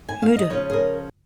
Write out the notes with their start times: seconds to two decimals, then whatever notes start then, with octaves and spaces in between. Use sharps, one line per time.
0.09 G#5
0.22 F5
0.36 D#5
0.50 C#3 F3 C#4 F4 C#5
0.70 G#4
0.73 A#4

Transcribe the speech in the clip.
müde.